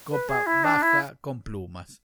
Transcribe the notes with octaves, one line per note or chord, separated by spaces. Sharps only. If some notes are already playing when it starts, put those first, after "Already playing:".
B4
G#4
E4
D4
E4